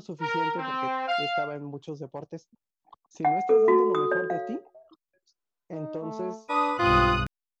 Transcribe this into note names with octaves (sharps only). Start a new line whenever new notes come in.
A#4
C4
F5
F#5
A4
F#4
D#6
C#5
F5
D#4
A3
D4 B4 D#6
B1 G2 C4 F4 D#6 F#6